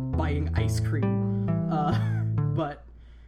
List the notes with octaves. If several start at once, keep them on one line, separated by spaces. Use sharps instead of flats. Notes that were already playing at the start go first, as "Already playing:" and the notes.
Already playing: C3
E2
A2
G3
E3
A2
D3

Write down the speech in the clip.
buying ice cream. Uh, but